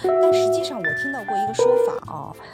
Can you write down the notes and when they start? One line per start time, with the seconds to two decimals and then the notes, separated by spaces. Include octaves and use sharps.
0.04 F#4 E5
0.85 A6
1.28 G5
1.59 A#4 B4